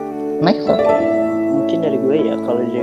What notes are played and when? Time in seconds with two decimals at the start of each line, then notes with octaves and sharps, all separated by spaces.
0.67 E5
0.79 D5
0.89 E5